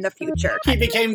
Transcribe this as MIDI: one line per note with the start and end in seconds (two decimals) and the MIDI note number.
0.21 0.34 63
0.34 0.47 40
0.50 0.62 75
0.65 0.86 38
0.87 1.02 70